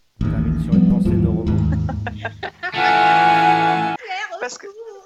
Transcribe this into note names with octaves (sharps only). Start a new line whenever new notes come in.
A1 D#2
F3 G3 A3 B3
D#2 G#2 E3 F3
D#2 G#2
E3 A3 F4 A4 F#5 G#5